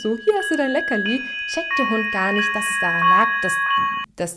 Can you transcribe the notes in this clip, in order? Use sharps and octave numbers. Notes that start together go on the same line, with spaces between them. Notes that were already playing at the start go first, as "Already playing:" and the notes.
Already playing: G#6 F#7
G#6 F#7
G#6 D#7 F#7
C#6 A#6 D#7
G#6 D#7 F#7
C#6 G#6 F#7
C#6 G#6 F#7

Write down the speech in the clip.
so, hier hast du dein Leckerli, checkt der Hund gar nicht, dass es daran lag, dass, dass